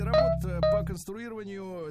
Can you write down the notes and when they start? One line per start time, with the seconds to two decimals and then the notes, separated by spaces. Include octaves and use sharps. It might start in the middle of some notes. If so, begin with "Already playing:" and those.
Already playing: C2 C3 E3
0.14 D#5
0.18 E5
0.63 D#5